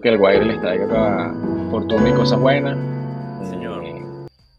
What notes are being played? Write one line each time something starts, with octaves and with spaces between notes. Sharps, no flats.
C#5
B4
A4
E2 B2 A3 G#4
A4
A1 G#2 G#3 B3 B4
F#2 E3 G#3
C#5
C#2 C#3 F#3 A3 B3 B4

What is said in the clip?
que el Wire les traiga fortuna y cosas buenas. Eh,